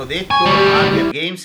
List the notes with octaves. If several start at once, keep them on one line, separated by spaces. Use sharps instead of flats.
G#5 C#6
D2 G3
G4
E4